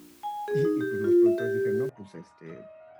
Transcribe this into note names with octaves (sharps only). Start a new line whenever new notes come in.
G#5
G#4
D#4
G4
F4
E5
G4